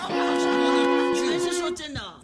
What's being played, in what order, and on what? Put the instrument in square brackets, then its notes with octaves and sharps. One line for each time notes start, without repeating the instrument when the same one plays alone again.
[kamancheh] C#4 B4 [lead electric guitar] F4